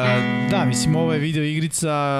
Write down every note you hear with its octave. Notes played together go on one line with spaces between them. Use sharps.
B2 G#3 B3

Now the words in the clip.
da, mislim, ovo je video igrica,